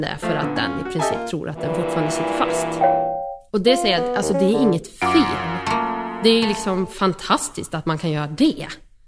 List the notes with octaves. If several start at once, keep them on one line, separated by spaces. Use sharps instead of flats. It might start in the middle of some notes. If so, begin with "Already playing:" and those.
F3 A3 F5
A#2 D3 B3
C#4 F4
F#4
G4 A4 D#5 E5 G#5 A5
A#3 F4
G2 A#2 E3
C#5 F5 G5
F4
B3
D#2
C#4
D3
F#2 F4 F#5 D6 D7
A3 A#3
A3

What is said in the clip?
det för att den i princip tror att den fortfarande sitter fast. Och det säger jag, alltså det är inget fel. Det är ju liksom fantastiskt att man kan göra det.